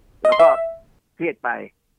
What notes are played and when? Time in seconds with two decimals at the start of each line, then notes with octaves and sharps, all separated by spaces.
0.25 D#5
0.32 C6
0.39 E5